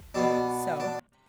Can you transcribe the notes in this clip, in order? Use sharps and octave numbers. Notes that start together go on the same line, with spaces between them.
B2 B3 D4
D4